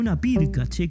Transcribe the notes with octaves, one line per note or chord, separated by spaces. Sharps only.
D2
A#1 G3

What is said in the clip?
una pirca, che,